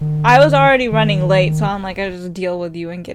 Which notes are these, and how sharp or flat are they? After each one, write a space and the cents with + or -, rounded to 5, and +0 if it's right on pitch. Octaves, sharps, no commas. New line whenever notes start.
D#3 -45
D#3 -5